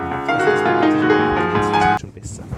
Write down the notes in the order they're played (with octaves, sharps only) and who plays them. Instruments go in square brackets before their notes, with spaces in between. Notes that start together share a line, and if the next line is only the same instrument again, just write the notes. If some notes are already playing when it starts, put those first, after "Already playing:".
Already playing: [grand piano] C#2 C#3 F#5
C#2
D#3 F5
F#4
G#2 G#4
G#2 F4
D#3 D#4
D#2 F#4
G#4
D#2
F3
G#2
F3 G#5
F#5